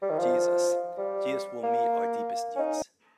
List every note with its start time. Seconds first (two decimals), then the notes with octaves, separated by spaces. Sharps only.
0.02 G3
0.10 D#3
0.18 F3
0.98 G3
1.63 A#3
2.56 C#4
2.59 D#4